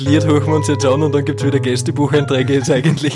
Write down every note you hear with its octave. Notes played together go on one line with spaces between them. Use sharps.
G#2
B5
G#4
B2
F5
G#5